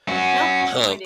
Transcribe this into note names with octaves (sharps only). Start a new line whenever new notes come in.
C#4 F#4